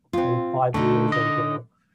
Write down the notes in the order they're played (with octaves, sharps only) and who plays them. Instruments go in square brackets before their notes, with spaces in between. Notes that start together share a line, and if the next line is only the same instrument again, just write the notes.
[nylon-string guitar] C4 F4
[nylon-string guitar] D3 D#4 [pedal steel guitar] A3
[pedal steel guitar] D#5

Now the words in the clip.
And five years ago,